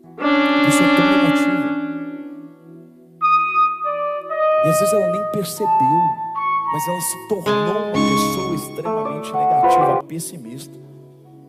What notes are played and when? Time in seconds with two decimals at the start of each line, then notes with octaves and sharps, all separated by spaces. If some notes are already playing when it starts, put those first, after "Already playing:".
0.21 C#4 D4
3.21 D#6
3.86 D5
4.31 D#5
5.60 A5
6.36 C#6
6.68 A#5
7.46 G#3 G#5 A5
7.94 C#2 D#4 C#6
8.85 A3
9.05 D5
9.34 F#5
9.63 F4 B4 C5
9.81 G4 D5 F5